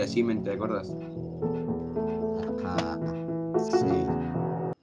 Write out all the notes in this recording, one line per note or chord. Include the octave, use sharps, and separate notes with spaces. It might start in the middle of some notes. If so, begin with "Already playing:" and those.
Already playing: A2 C#3
F#1
B1
F#3
E3
E1
E2 A4
E2
A3
A3
B3
E3
E3
E3
A3 F#4
F#4
C#3
F#4
E2
E1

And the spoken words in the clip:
así, ¿me te acuerdas? Ajá. Sí.